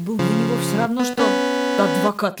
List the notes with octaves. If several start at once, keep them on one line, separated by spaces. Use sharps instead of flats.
C#3 F3
B3
B3 C#4 B4